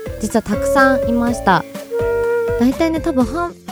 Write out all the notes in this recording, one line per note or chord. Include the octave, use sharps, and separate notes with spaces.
C#4
A#4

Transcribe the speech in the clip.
実はたくさんいました。大体ね多分半